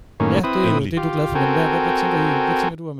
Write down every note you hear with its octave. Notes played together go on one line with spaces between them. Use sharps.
F#2 A2 D#3 A#3 C#4
C4 E4 B4 D#6
F4 G4
C4 F#4 A4 A#4 G5 G#5